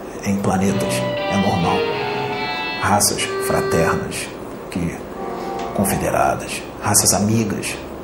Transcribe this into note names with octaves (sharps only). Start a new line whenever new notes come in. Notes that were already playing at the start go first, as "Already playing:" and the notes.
E3
B1 D4 B5
G4
D#3 G#3 D#4 A#4
C3 A#3 F#5 A5
E4
G4
F3 F#3 A#3 B3 F#4 G4